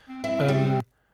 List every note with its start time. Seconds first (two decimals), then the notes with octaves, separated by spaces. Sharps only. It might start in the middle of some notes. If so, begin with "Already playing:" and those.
0.09 C4
0.24 C4 E4
0.48 G3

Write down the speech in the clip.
Ähm,